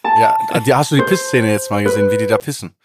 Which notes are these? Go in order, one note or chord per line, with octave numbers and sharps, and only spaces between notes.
A5
C5
B4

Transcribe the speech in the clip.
Ja, hast du die Pissszene jetzt mal gesehen, wie die da pissen?